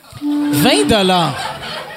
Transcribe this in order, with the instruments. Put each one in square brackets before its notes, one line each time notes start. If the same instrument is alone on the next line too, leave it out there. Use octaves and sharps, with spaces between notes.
[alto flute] D4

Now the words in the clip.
20 dollars?